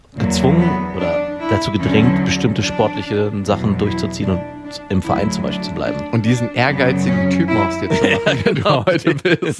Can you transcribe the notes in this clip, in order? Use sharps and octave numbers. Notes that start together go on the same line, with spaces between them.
E2 D3 F#3 A#3
B3
D4
E4
E2 D3 F#3 C#4
D4
E2 B2 F#3
E4
D4
D4
D2 D3 F#3 E4
D4
D4
D4
F#2 C#3 F#3 B3
C#4
E4
A#4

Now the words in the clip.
gezwungen oder dazu gedrängt, bestimmte sportliche Sachen durchzuziehen und im Verein zum Beispiel zu bleiben. Und diesen ehrgeizigen Typen aus dir zu machen, der Genau du heute den, bist.